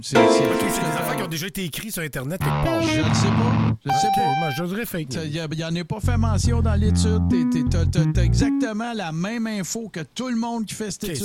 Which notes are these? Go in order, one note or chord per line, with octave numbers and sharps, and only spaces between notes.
A3 A#3 C4 E4 F4 A#4
D2
E4 E5
D#4
D#2 A2
G5
F#1
E1
F2
B3
F1
D#3
A#1
C#4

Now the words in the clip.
C'est, c'est Ok, c'est des affaires qui ont déjà été écrites sur Internet quelque part. Je le sais pas. Je le sais pas. moi, je dirais fake news. Il n'y en a pas fait mention dans l'étude. Tu as, exactement la même info que tout le monde qui fait cette étude.